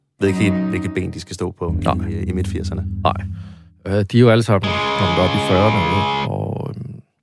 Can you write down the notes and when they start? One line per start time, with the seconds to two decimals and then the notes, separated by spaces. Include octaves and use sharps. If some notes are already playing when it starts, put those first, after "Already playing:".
0.21 F#2 F#3 D#4
1.68 E2 G2
4.64 C#3 G#3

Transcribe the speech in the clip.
ved ikke helt, hvilket ben de skal stå på Nej. i, øh, i midt-80'erne. Nej. Øh, de er jo alle sammen kommet op i 40'erne nu, og øhm,